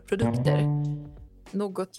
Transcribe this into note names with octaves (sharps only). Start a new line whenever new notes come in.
A#2
B2
D3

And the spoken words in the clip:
produkter. Något